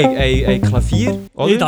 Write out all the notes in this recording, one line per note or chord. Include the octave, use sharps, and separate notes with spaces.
C4
A#1
A#1
G3
G#2
A#1
G#2
G3